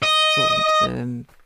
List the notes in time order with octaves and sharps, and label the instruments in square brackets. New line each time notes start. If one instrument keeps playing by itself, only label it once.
[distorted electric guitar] D#5